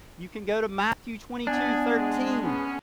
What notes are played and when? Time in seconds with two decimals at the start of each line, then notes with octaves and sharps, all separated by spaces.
1.47 B3 D4 G#5
1.96 G#3 G#4
2.43 B3 C#4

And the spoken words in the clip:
You can go to Matthew 22, 13.